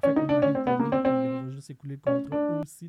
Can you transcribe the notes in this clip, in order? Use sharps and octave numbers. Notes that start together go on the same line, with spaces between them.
C#4
D#4
D4
C#4
C4
B3
A#3
C4
C4
C#4
D4